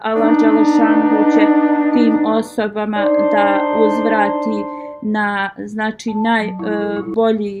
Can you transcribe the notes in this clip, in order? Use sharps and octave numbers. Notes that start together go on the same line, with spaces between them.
B3 D4 D#4
D4 D#4 C5 D5
A5
F#3
E4
A4
E4